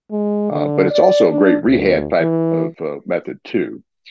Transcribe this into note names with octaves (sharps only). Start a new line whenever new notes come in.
G#3
D3
D5
D4
D2
E3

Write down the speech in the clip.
Uh, but it's also a great rehab type of uh, method too.